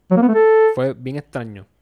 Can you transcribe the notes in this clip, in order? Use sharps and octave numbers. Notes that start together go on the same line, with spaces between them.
F#3
A#3
B3
A3
A4